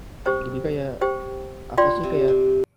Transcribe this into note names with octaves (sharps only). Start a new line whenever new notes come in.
C4 G4 C5 G5
G4 C5 G5
D4 F4 D5 G5 C6
C3
C3